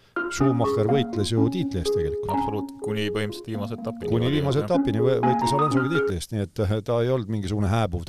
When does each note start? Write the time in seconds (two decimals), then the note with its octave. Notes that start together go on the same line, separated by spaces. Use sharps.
0.16 F4 F6
0.40 C#4 D#6
0.64 G#4 C#6
0.89 A#3 F5
1.13 F4
1.38 C#4
1.61 C#4
1.86 G#4
2.10 G#4
2.29 A#5
2.33 C#4 G#5
2.58 C#4
2.82 G#4
3.06 G#4
3.30 F4
3.54 A#3
3.78 A#3
4.03 G#4
4.26 F4
4.50 F4
4.75 C#4
4.99 G#4
5.23 A#3 G#5
5.42 A#5
5.47 F4
5.59 D#6
5.71 C#4
5.77 F6
5.95 G#4 F6